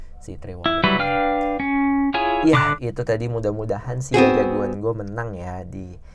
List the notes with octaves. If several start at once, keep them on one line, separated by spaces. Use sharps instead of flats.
E4
F#3 G3 E4 B4
D4 B4 F5 G5 F6
C#4
E4 F4 G#4 C#5 G#5
D3 D6 F#6
B3 C4 F#4 G#4